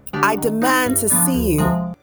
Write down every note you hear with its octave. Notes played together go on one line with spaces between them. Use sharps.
D3 G#3 D4 G4
D#3
B3 D#4
G2
F3 B3 D4
D2
C3 F3 G#3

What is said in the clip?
I demand to see you.